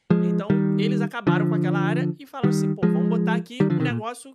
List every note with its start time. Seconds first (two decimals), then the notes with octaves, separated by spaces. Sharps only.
0.10 F3 G#3
0.50 D#3 G3
1.27 D3 F3
2.43 D#3 G3
2.83 F3 G#3
3.60 D#3 G3
3.70 D3 F3
3.80 C3 D#3
3.90 A#2